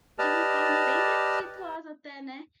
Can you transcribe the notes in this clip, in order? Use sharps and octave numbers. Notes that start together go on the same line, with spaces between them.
G4 B4 D5 D#5 A5 F6